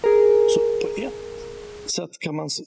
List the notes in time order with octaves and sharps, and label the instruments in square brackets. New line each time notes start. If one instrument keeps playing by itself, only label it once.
[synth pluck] G#4 A#4